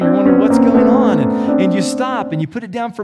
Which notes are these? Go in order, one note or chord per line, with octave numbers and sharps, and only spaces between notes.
C4 D4
B3 C#4
A#3 C4
A3 B3
C4 D4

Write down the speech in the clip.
You're wondering what's going on, and, and you stop and you put it down for